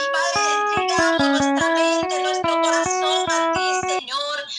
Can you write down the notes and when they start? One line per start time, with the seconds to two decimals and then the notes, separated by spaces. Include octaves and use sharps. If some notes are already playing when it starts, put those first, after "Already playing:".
Already playing: C#5
0.36 G#4
0.77 F#4
0.98 E4
1.19 C#4
1.40 C#4
1.61 E4
2.03 F#4
2.44 E4
2.86 F#4
3.27 E4
3.56 F#4
3.83 F#4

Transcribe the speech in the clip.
Padre, entregamos nuestra mente, nuestro corazón a ti, Señor.